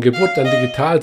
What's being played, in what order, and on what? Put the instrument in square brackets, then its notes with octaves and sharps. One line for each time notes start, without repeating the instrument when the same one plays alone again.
[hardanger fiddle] F5
D#5